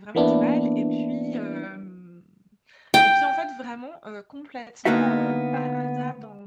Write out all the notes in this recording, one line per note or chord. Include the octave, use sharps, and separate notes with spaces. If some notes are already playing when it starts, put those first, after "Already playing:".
E3 A#3 B3 D4 E4
G5
D3 A#3 B3 D#4 F#4 E5